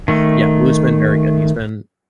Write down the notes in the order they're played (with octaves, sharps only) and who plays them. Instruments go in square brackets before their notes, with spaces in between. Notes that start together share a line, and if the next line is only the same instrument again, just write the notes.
[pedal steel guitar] D#3 A3